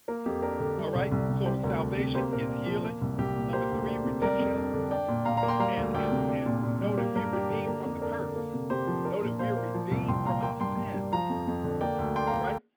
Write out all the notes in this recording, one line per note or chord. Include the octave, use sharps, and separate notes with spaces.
A#3 A#4
F2 G4
D4 A#4
D3
G3
C2
C2
C3
G3 G4 C5
D2 A#4
D4 A#4
C3
A#3 G4 C5
A#2 A#4
D4
F3
A#3
C2
C2 G4
A#2
A#3 G4 C5
D2
D4
C3
G3 A#4 D5
F2
D4
D3
D4 D5 G5
A#2
A#2 F5 A#5
F5 A#5
A#3
G5 C6
G3 F5 A#5
D2
D2 D5 G5
C3
D4
A#2
A#2
G3
A#3 G4
G2 A#4
D4 G4
D3
A#3
F2
D4 A#4
D3
A#3
C3
C3 G4 C5
F3
D4 A#4 D5
A#2
A#2 C5 F5
A#3
F3
C2
C2 G5 C6
A#2 F5 A#5
A#3 G5 C6
G2 G5 C6
G2
G3
F3 F5 A#5
F2
F2
D3
A#3 D5 G5
D2
D4 G5 C6
F5 A#5
D3